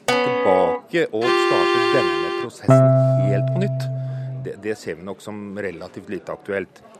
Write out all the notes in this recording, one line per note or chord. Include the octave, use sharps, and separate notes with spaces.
B3 C#4
F4 G4
C3 E5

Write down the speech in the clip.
tilbake og starte denne prosessen helt på nytt, det, det ser vi nok som relativt lite aktuelt.